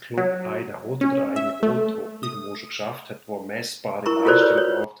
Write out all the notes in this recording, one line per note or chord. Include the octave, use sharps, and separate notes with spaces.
F#3
C#4
E5
A3
D#6
E4 A#4 A#5 C#6
F4 F#4 A4 A#4 C5 D5
B4 C#5
C#5